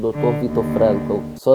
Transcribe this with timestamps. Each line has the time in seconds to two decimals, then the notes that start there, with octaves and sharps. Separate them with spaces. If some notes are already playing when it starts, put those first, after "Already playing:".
0.14 D3
0.50 D#2 D3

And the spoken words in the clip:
Dr. Vitor Frankl, sua